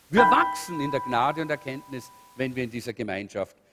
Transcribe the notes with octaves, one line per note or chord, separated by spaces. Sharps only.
G5 B5 G6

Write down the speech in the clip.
Wir wachsen in der Gnade und Erkenntnis, wenn wir in dieser Gemeinschaft